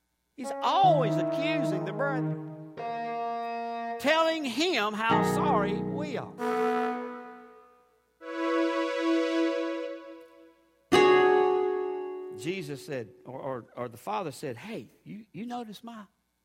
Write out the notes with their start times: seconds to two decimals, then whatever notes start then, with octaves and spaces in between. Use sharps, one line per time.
0.44 C#4
0.84 D#3 E4
1.71 G#3
2.78 A#4 F5
5.10 B1 D#3 G#4 A#5
6.40 B3 A4
8.20 E4 B4 C#5
10.92 D4 F#4 G#4 C#5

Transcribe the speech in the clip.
He's always accusing the brethren, telling him how sorry we are. Jesus said, or, or, or, the Father said, Hey, you, you notice my